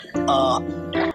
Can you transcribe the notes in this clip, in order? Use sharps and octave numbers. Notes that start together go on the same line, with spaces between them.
F2 D4 F4
E3
E3
E4 G4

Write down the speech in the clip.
呃。